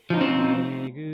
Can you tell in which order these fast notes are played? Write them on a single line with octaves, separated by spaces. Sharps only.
F3 D#4 C#4 C4